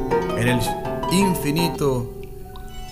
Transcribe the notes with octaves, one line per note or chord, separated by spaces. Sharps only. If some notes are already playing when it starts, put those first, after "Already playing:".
Already playing: C3
F3 A#4
D#5
A3 A5
G#5
C3 A5
B5
A3 A#5
C3 A#5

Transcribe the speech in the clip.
En el infinito,